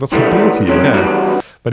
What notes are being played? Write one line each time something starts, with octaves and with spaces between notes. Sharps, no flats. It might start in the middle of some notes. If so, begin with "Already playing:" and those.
A#2 D#3 E3 G3 A3 B3
C3 D#3 F#3 A#3 C#4
E3 G3 B3 D4 F#4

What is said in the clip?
wat gebeurt hier? Ja, Maar